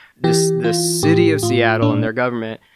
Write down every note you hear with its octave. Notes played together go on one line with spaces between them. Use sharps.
E3 G4
E3 F4
A2 G4
A2 F4
A#2 D4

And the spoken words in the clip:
This the city of Seattle and their government,